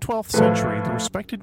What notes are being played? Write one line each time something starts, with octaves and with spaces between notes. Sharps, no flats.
A2 F3 A3 A4 B4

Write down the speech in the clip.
12th century, the respected